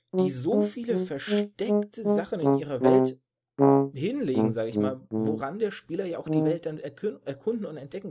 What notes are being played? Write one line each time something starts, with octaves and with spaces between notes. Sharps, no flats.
F#3
G#3
F#3
G#3
G#3
G#3
C#3
C3
C#3
A2
G#2
A2
D#3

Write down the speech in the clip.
die so viele versteckte Sachen in ihrer Welt hinlegen, sage ich mal, woran der Spieler ja auch die Welt dann erkunden und entdecken